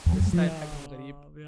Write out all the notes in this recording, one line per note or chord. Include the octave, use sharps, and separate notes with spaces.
E2
F#3
F2
G#3
F3